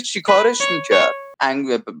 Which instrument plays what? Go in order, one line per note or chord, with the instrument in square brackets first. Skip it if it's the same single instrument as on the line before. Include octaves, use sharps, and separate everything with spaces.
[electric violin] B4
C#5
C#5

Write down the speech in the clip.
چیکارش می‌کرد؟ انگ...